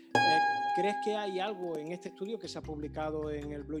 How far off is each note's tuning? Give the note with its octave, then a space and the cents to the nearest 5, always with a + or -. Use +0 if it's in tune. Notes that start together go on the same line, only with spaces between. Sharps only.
G#5 -25